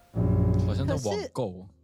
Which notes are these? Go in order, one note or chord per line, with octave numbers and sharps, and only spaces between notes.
A#1 F#2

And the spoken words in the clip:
好像在网购，